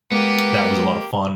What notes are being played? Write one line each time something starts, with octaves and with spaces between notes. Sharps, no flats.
G#3 A#3 B3 G4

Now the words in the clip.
That was a lot of fun.